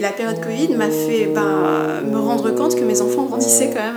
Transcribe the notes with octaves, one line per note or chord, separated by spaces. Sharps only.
E3
D#3
D#3
C#3
B2
A#2